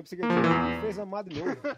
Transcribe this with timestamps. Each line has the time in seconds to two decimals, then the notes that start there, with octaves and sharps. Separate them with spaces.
0.23 A#3
0.30 F3
0.37 A#2
0.44 E3
0.51 E2